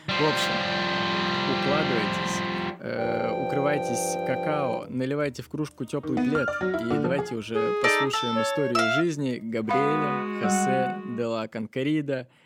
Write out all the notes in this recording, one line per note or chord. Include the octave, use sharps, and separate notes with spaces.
F3 G3
G2 F3 G5
D#3
B3
F6
D5
F#3
E4
D3
F3
G#4
G#4
D#4 A4 D5
A4
C#5
E5 F5 E6
G#3 B3 F#4 F5 B5
G3 F#5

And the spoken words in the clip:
В общем, укладывайтесь, э, укрывайтесь какао, наливайте в кружку теплый плед и давайте уже послушаем историю жизни Габриэля Хосе де ла Конкорида